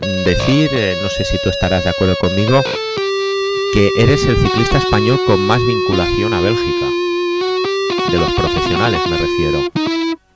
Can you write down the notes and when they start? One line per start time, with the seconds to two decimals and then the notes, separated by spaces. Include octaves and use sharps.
0.03 C#5
0.26 C5
0.39 D5
0.51 C#5
0.76 C#5
2.24 C#5
2.48 C5
2.65 A#4
2.73 A4
2.98 G4
4.45 F#4
4.58 G4
4.72 F#4
5.93 F4
7.41 F#4
7.65 G4
7.90 F4
7.99 F#4
8.09 F4
8.19 F#4
8.28 F4
8.38 F#4
8.47 F4
8.58 F#4
8.66 F4
8.76 F#4
8.86 F4
8.96 F#4
9.06 F4
9.76 D#4
9.87 E4